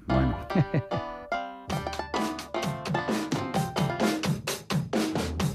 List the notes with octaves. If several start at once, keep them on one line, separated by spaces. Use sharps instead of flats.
E3 G3 D4 F4
G3 D4 G4
E3 B3 D4 D5
G3 C4 F5
G3 D4 G5
G5
A5
E3 B3 D4 B5
F3 A3 C4
F3 B3 D4 A5
F3 C4
G5
E3 G3 C4 A4
F4
F4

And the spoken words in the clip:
Bueno.